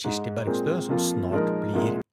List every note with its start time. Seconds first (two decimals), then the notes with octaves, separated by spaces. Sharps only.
0.04 G#2 G#3 D#4
0.46 A#2 G#3 C4 G#4
0.89 F2 F3 A#3 F4
1.31 A#2 F3 G#3 D#4 A#4
1.73 C2 A#2 G#3